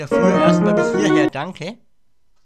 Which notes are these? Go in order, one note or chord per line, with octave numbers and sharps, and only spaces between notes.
A#3 C#4
F#3 C#4
D#3 D#4
F3
G#3
A#3 F4
D#3 F#4
F#4